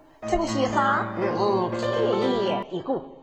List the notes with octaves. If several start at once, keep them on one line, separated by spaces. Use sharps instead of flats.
A2 D#5
A2
G3 D5
A2
A#2 C5
A#2
A#2 C5
D5
A#2 C5
A4
G3 G4
G3